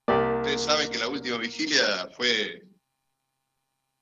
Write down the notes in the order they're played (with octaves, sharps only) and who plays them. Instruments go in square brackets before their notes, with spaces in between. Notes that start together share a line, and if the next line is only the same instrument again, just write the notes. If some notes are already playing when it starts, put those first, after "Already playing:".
[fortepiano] C2 G4 D5 [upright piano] A#3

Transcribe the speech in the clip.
ustedes saben que la última vigilia fue